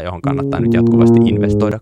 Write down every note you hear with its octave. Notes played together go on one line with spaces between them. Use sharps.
C#3
A#2
A#2
G#2